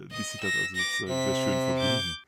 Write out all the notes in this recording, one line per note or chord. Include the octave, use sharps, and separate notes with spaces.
D#5 D#6
E6 A#6
D6 A#6
C3 B6
D6 G6